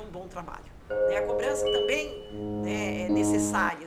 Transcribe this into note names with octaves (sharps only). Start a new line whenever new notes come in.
G#2 C5
G#4 F#7
G#2
G#2 D#4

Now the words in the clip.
um bom trabalho. Né? A cobrança também né, é necessária